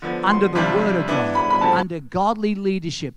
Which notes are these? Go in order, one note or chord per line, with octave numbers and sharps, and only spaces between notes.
D3 F3 B3
C6
F2 C3 G3 D4 F4
E3 B3 D4
B5
B5
D3 F3 C4 A5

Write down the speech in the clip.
under the Word of God, under godly leadership.